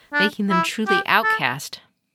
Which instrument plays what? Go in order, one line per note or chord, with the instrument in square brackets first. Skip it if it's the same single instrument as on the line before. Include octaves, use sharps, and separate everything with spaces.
[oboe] D4
E4
G4
A4